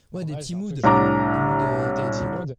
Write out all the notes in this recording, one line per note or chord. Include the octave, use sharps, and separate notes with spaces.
C2 A2 D4 A#5 D6